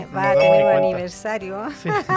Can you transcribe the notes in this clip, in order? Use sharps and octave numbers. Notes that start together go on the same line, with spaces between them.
C#5
C#5 E5 G#5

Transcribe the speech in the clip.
va a tener un aniversario.